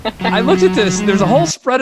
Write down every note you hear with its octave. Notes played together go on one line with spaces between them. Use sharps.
F#3
F#3
F#3
G#3
D#3
D#3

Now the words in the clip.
I looked at this. There's a whole spread